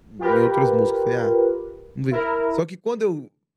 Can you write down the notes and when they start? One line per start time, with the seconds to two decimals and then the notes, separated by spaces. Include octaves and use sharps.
0.19 F4 G4 A#4 B4
2.11 E4 A#4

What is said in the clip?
em outras músicas. Falei, ah, vamos ver. Só que quando eu.